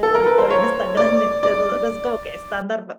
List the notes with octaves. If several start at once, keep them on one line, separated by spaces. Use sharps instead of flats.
A4
A#4
B4
C5
C#5
D5
D5